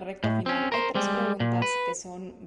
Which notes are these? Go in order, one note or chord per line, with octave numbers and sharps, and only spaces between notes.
A2
C4 C#4
A#4 C5
G3 G#3
A#2
B4